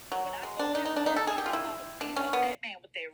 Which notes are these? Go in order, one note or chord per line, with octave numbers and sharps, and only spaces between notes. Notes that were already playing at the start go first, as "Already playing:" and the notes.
F#3
G#3
D4
D#4
D#4
D4
D#4
A4
G#4
G4
F4
E4
D4
C#4
B3